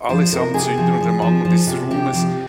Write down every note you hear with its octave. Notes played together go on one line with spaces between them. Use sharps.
F3 C5
C3 A#4
C3 G#4
F3
F3
F3
F3
C3
C3 G4
F3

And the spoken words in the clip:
allesamt Sünder und ermangeln des Ruhmes,